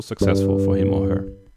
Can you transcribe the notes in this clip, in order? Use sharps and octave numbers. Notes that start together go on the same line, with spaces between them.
G2